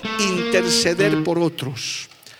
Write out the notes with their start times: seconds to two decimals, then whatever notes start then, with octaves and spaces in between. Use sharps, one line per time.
0.05 A3
0.37 A#3
1.00 D#3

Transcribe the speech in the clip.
interceder por otros?